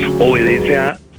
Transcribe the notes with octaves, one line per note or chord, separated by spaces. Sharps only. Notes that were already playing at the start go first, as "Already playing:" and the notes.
Already playing: D2 C#3 F#3 G#4
G#2 F#3 B4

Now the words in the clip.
obedece a,